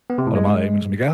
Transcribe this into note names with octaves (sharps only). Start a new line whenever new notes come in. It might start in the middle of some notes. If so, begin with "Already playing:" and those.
B3
C3
A2
G#3